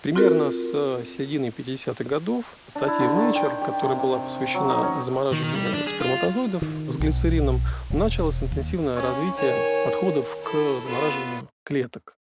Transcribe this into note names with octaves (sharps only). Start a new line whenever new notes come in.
C4 F4 F#4 A4 A#4
D4
E4
D3
D#3
G5
G4
C3
G4
G4
F#3
D#4
C#4
D#3
D#3
G3
D4
G#4
F4
D#3
B1
E1
D#2
C#4 C#5 F5 C#6
D#3 C#5 G#5
E4 A4
B3 F4 E5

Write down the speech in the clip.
Примерно с середины 50-х годов статьи в Nature, которая была посвящена замораживанию сперматозоидов с глицерином, началось интенсивное развитие подходов к замораживанию клеток.